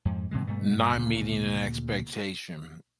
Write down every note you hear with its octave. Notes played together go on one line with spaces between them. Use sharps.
F2 G#2
G#2 C3 E3 G#3
G2 B2 A3
D2 A#2 C#3